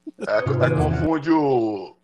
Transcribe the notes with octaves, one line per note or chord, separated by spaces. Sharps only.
D#6 G6 G#6 C#7
G#2 C3 F4
G#1 F#4 G#5 C7 D7
E2
C#4 F4 A#4 C5 D5 F#5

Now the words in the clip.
Co- aí confunde o.